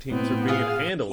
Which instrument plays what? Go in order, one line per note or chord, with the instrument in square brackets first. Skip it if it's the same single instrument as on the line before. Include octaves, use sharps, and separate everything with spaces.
[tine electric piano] A2 [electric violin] B3 C4
[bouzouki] F4 G#4 F#5 [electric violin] F5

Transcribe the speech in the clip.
teams are being handled.